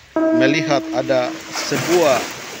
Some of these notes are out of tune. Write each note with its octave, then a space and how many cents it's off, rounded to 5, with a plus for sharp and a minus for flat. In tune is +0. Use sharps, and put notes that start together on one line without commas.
E4 -45